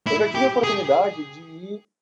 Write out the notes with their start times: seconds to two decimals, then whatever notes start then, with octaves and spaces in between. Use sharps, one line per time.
0.07 E4
0.35 G4
0.64 G#4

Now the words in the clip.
Eu já tive a oportunidade de ir